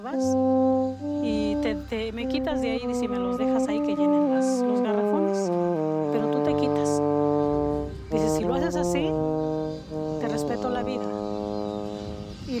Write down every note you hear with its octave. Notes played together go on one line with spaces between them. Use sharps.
C4
D4
C4
C4
B3
B3
C4
D4
D4
C4
B3
G#3
G3
F3
D#3
D3
D#3
F3
F3
D#3
D#3
D3
G#2